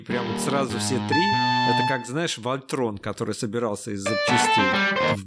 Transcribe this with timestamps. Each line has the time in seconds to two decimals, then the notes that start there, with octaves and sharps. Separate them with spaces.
0.10 G3 A#3
0.70 G#2
1.12 A5
1.32 B2
4.06 D5
4.29 B3 A4
4.45 A4
4.58 C4
4.74 G3
4.96 D#2 C5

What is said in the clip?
прям вот сразу все три, это как, знаешь, Вольтрон, который собирался из запчастей в